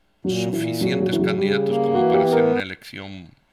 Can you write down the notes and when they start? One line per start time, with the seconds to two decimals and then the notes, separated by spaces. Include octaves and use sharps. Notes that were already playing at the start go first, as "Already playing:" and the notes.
0.25 A#2 F#3
0.52 A#2 E3
0.81 C#3 F#3
1.00 F#3
1.10 C#3 E3
1.19 F#3
1.38 C#3 G3
1.66 A#3
1.95 E3 F#4
2.14 G4
2.24 B3
2.32 A#4